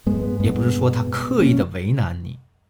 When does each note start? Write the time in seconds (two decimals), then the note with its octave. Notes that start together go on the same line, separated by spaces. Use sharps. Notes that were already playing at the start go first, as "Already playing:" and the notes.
0.06 G2 G#3 B3
0.40 G2 G#3 B3
0.73 B2
1.07 B2
1.40 A#3 C#4